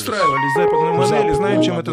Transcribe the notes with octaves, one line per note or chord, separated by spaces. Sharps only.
C#6
C#6
A#5
G#4
A#4
G#4
D#4